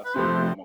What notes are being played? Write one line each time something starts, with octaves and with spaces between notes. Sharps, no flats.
B4
C3 F3 A3 C5